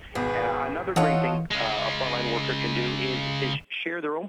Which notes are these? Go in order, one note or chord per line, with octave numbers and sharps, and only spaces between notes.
G#1 B2 B3 G#4 B4
E3 D#4 F4 A4 C#5 D#5 F5 F#5
C#3 G#3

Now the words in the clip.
Uh, another great thing uh, a frontline worker can do is is share their own